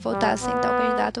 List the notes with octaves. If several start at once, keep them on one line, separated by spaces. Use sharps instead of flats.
G3
B3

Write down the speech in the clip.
votasse em tal candidato,